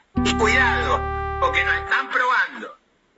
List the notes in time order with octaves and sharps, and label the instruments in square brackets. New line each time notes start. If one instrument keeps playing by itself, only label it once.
[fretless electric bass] D1 B3 [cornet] G4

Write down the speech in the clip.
Y cuidado, porque nos están probando,